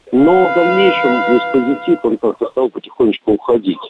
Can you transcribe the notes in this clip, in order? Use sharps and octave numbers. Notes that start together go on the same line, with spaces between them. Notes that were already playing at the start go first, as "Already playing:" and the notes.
B4 F5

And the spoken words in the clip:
Но в дальнейшем весь позитив, он как-то стал потихонечку уходить.